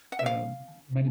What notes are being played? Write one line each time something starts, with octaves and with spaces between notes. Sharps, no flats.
F#5
E5
F5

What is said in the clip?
uh, many